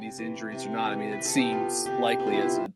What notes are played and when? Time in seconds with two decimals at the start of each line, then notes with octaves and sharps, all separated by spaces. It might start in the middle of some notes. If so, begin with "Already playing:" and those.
Already playing: C3
0.18 E3
0.52 C3
0.86 E3
1.12 B4
1.18 C3
1.25 A4
1.39 G4
1.52 B3 F4
1.86 C3 G4
2.19 B3 G4
2.27 F4
2.33 E4
2.41 F4